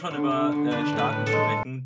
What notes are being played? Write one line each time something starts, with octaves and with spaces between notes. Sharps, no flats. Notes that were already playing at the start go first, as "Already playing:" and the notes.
Already playing: C#5
D3
D3
D3
D4 B4
A2
B4
A2
A4
G#3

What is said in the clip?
schon über äh, Staaten sprechen,